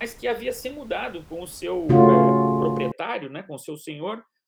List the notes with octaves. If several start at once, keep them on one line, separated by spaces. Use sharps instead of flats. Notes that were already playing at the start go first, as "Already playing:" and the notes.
C#3 A3 C#4 F4 F#4